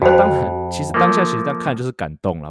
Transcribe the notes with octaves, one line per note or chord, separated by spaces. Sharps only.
F2 F#4 C5
F3 A3 A#3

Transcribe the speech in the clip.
那当然，其实当下其实这样看就是感动了。